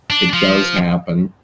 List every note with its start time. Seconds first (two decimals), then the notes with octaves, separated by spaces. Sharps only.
0.10 D4
0.33 F3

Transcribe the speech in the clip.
it does happen.